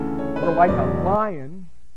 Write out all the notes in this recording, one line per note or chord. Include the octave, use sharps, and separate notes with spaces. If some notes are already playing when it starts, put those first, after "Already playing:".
Already playing: D2 C#3 E3 A4
C#5
B4
C5
E1 E2 B2 F#3 D5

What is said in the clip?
were like a lion,